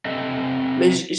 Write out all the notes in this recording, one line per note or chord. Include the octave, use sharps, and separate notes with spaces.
C3 C4 A4 D#5 E5